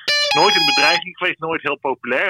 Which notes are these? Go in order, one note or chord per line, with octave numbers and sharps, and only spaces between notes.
D5
G#5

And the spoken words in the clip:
Nooit een bedreiging geweest, nooit heel populair.